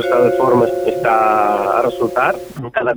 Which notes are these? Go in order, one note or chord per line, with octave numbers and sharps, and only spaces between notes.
F4 F#4 C5 C#5 F5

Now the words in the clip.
estado de forma está a resultar. Cada